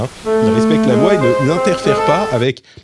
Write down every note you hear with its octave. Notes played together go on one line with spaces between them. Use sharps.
A3
G#3
C5
C4
G#3
A4